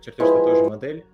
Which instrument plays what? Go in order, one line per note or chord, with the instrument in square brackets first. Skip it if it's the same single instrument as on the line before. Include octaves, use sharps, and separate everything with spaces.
[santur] F3 G#3 C4 E4 [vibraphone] B4